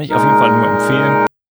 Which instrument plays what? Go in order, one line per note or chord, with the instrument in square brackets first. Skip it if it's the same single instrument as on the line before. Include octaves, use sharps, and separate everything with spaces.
[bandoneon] A#2 G#3 D#4 A#4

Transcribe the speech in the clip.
ich auf jeden Fall nur empfehlen